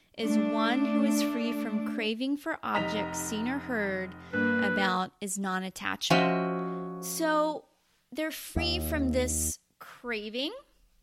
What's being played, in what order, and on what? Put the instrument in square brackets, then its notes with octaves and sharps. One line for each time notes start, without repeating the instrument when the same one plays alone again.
[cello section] A3 D4
[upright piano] F1 D#4 D#5 [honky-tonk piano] A#5 B6 F7
[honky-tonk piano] G2 [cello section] A#3 [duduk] B4
[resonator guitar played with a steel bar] F3 C#4 F#4 C5 D#5 E5
[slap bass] D#2